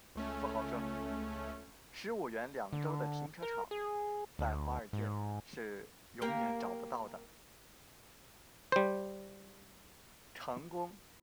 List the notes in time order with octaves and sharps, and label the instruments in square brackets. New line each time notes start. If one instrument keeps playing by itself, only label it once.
[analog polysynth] C#2 A3 C#4
[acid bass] D3
A#4
G#4
D2
G#2
[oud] A#3 G4 A#4
[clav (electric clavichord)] G3 C5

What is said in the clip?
富豪说。十五元两周的停车场，在华尔街是永远找不到的。成功